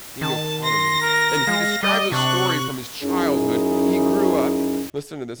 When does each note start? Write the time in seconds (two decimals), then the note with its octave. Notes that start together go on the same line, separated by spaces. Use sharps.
0.21 D#3 A5
0.64 C6 A#6
1.02 A#4
1.47 G#3 F5
1.83 G3 D5 D#5
2.12 C3 D4 C#6 F#6
3.03 F#2 C#4 D#4 E4 G#4